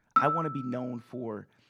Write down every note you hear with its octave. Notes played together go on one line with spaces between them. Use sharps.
E6